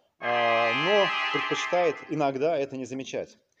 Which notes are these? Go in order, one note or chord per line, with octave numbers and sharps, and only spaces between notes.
D4 G4 G#4 E5 C6